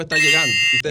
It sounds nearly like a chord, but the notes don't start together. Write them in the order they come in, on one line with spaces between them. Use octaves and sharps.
A#6 E7 C7 F7 G7